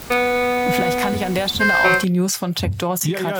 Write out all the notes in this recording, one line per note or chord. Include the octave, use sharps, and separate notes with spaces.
B3
C5
F#3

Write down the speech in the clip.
Und vielleicht kann ich an der Stelle auch die News von Jack Dorsey ja, gerade